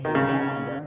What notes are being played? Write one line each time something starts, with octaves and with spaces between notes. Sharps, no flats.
D#3
C#3